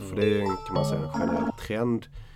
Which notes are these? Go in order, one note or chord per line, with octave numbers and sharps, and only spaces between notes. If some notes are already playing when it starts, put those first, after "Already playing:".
A4
A5 E6
D3 G#3 C#5
A3 A#3 C#4 A#5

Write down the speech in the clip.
För det är en, kan man säga en generell trend